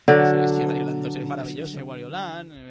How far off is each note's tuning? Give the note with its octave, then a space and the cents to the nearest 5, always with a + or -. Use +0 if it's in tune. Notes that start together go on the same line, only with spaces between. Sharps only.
D3 +0 F#3 +0 D4 +0